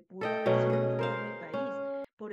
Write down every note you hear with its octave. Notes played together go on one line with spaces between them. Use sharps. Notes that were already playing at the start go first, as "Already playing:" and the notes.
A4 D#5 G5
B2 F#3 A3 C#4
G#4 D#5
A#4 C5 F5
C#4